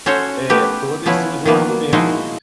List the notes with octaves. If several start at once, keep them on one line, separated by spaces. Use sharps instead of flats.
C#4 F#4 A4 C5 C#5
A3 B3 G4 B4
F3 B3 C#4 E4
D#3 F3 A#3 B3
F3 G#3 D#4 E4 F#4